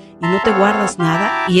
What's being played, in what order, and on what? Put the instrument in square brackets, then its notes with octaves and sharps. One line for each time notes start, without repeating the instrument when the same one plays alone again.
[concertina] E5 A5 A#5 C6
B3 C4 A4 C#5 F5
G4 F5 C6
E4 E5 G5 A5 A#5 D6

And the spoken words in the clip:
y no te guardas nada, y